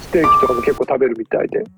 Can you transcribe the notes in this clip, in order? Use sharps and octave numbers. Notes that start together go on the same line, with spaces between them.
D6